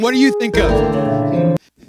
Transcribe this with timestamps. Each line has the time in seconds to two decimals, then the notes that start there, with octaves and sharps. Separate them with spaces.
0.03 G#4
0.54 G#1 D#2 E3 F3 E4 A#4 G6
0.69 D3 A3 A#3 D4 G5 A#5 C6
0.93 C#3 C#5
1.06 A#2 E5
1.32 E3 F3 C4 C5